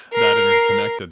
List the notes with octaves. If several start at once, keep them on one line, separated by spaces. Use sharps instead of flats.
A#4 C7